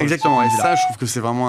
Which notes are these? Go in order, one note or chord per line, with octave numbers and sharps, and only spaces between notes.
A5
F#5